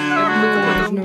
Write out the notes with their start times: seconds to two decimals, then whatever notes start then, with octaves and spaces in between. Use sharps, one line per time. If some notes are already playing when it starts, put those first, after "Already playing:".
Already playing: D3 F#3
0.11 F#5
0.16 E5
0.28 F#4
0.55 D3
0.62 C3 E3